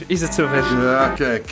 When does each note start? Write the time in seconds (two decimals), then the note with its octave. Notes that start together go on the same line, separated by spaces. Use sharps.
0.24 C2
0.41 D4
0.54 F#3 G3 F4
1.00 F3 G3 G#3 D#4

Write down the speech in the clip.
Is het zover? Ja, kijk.